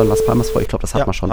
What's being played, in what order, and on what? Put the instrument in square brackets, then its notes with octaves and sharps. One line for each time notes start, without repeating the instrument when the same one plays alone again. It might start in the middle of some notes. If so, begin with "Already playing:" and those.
Already playing: [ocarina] A4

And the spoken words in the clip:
und Las Palmas freue? Ich glaube, das hat ja, man schon.